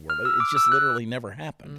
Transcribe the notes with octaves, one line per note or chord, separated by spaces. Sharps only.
F6
E6
D6
E6
F#6